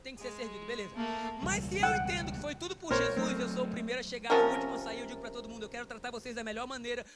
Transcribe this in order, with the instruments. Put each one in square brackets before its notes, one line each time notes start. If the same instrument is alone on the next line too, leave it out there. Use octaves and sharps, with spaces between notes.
[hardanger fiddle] G#3
[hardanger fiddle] A3 [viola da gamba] A#3
[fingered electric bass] E1 C#2 G3
[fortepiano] F#5 G5 F#6
[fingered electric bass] A#1 B3 [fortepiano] A#4 C5 C#5
[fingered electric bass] F#3 A3 [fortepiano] C4
[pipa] C3 F3 C#4 A#4